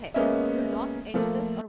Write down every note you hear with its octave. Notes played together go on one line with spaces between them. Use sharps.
G#3 A#3 B3 C#4 D#5 E5
F3 A3 A#3 F4